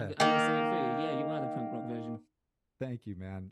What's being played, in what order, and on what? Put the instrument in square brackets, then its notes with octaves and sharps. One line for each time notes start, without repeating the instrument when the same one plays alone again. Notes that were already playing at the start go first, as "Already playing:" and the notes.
[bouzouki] D#3 A#3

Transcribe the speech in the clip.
I'm, I'm going to say it for you. Yeah, you are the punk rock version. Thank you, man.